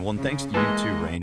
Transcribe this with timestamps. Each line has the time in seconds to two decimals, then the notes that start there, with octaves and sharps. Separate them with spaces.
0.18 C#3
0.54 E3 G#3 A#3 D#5 A5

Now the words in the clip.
Well, and thanks to you too, Rain.